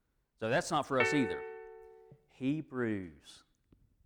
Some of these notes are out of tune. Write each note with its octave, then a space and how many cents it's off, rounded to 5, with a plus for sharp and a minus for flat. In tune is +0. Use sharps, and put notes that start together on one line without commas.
F#4 +25 A4 +15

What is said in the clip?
So that's not for us either. Hebrews.